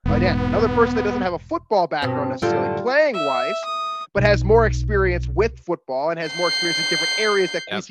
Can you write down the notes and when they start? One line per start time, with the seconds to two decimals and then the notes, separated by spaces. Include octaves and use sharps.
0.06 E1 G#2 B3
2.02 G2 B2 C4
2.42 F#2 A2 D3 G3 F4 A4 G5
3.14 E5
3.64 D#6
4.17 B1
6.28 G6 C7